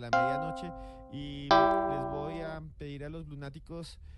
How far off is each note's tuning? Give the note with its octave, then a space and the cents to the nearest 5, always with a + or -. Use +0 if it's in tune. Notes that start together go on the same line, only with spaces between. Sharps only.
C4 +0 F5 +0
G3 -35 E4 +20 G4 +0